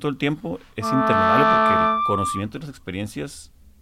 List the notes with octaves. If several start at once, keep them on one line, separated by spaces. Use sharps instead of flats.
A3 D6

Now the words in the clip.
todo el tiempo, es interminable porque el conocimiento y las experiencias